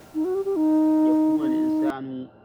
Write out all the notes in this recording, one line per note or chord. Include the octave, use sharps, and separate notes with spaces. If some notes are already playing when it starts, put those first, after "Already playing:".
D#4
F#4
G4
G4
D#4
D#4